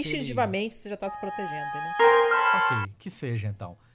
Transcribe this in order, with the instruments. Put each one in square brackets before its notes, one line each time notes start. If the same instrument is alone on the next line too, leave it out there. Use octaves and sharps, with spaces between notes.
[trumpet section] D#5 G#5
[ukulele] A#4 C5 [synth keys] G5 C6
[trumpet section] C#5 A5 B5 [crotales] F6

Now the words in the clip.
Instintivamente você já tá se protegendo, entendeu? Ok, que seja então.